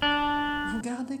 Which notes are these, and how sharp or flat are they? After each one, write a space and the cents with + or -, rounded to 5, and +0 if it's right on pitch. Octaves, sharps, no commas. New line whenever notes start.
D4 -5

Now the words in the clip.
vous gardez